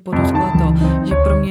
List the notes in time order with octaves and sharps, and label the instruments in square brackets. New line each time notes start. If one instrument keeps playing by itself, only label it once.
[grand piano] C2 F2
D#3 A5
[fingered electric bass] C#2 E3 F#3
[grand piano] C4 D#4
[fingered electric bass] D2 [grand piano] C#5